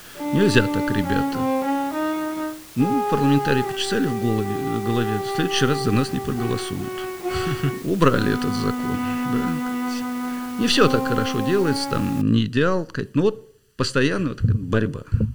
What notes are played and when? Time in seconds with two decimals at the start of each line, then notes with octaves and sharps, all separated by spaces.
0.17 D4
1.05 C#4
1.35 C4
1.64 C#4
1.93 D#4
2.81 G#4
3.70 G4
6.35 F#4
6.79 F#4
7.23 F#4
8.11 B3
10.75 C4
11.63 C#4